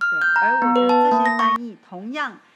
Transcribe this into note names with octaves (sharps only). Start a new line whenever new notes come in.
F6
G6
A#5
B3
B4
A5
A#3
A#6
C#6